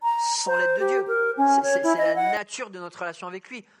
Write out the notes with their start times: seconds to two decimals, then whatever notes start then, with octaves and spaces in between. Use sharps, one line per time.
0.03 A#5
0.47 C5
0.80 G4
1.08 A#4
1.37 C#4
1.63 C#5
1.84 E4
1.98 D#5
2.16 F#5